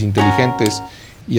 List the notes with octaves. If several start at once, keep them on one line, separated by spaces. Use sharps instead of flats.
C#4 F#4 A#4